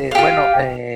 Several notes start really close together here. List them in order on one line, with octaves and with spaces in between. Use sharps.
F5 G4 F4